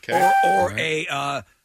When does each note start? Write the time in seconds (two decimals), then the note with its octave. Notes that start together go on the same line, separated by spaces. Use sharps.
0.13 G#5
0.20 G5